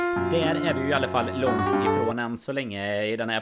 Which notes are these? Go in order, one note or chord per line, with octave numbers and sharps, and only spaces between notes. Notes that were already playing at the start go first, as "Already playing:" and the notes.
Already playing: F4
F#2
D3
F#2
F#2
F#2
G2 F#4
F#4
G4
G2
A4